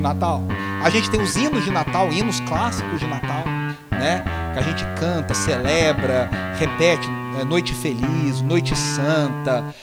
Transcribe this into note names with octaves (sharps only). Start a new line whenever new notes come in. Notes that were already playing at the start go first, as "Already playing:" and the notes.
Already playing: F#2
G2
G2
B2
D3
C3
B2
B2
F#2
G2
B2
C3
D3
F#2
E2
F#2
G2
F#2
E2
F#2
F#2
F#2
B2
C3
D3